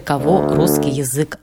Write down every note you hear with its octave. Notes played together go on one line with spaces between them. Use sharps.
D2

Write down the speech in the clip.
кого русский язык